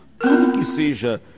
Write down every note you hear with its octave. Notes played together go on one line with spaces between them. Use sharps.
B3 C4 E4 F4 A#4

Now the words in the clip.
tudo que seja